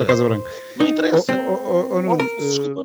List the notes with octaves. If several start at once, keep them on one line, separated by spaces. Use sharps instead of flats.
C5
D#4
C4
A#4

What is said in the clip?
na Casa Branca. Não interessa. Oh, oh, oh, não, desculpa, uh...